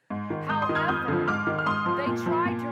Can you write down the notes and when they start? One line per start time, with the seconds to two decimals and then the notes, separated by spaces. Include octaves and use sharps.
0.10 G#2
0.30 D#3
0.49 G#2 D#6 G6
0.62 C6 D#6
0.69 D#3
0.75 F6 G#6
0.88 F2 D#6 G6
1.08 D3 F3
1.28 G#2 D6 F6
1.47 D#3
1.59 F6
1.66 G#2 C6 D#6
1.86 F3
2.06 A#2
2.26 F3
2.45 A#2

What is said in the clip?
However, they tried to